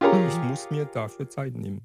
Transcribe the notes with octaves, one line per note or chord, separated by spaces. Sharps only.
F4 G4 G#4 A#4 C#5 A#5